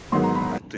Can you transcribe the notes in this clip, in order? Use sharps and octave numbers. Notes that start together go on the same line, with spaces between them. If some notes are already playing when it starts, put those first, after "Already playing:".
G#2 D#3 F#3 B3 C6
A#5
B5